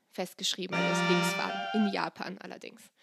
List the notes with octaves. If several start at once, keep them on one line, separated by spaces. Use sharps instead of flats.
F3 G3 D5 A#5 F6
F5 G5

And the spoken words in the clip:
festgeschrieben, also das Linksfahren, in Japan allerdings.